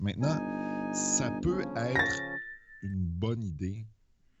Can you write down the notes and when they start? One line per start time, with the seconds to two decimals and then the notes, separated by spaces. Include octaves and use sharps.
0.21 G1 D#4 G#5
1.49 C#3 F3 C#4
1.96 A6 A#6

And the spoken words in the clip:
Maintenant, ça peut être une bonne idée